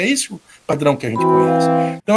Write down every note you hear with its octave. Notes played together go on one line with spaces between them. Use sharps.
E3 C4 F#4 B5
F5